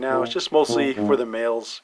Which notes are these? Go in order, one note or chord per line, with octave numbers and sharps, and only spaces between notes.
A#2
A#2
G#2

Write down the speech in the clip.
now it's just mostly for the males.